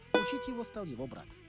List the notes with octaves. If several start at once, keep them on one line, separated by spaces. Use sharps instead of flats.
B4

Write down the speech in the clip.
учить его стал его брат.